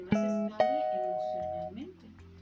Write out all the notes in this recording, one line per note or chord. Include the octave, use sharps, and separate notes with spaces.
G#3 E5
D#5 F#5